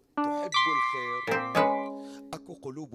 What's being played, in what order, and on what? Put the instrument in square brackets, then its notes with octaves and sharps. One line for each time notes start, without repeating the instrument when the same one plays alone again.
[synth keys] D4
C6 D6 B6
[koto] A#2 C4
G#3 C#4 B4